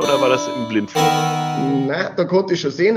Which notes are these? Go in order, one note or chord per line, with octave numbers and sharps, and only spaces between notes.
D4 E4
D#3 B3 A#4 E5 G#5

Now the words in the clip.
oder war das im Blindflug? Nein, da konnte ich schon sehen.